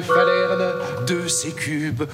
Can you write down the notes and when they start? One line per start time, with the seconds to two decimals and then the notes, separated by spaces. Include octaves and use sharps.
0.09 B4 C#6 D6 F6 F#6